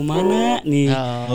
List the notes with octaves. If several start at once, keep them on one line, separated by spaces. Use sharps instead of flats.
D4 F#4 A#4 C#5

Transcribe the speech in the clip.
mana nih Oh.